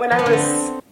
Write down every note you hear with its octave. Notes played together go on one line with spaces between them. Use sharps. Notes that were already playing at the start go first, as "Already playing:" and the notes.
F3
B3
D3
C4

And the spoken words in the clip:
when I was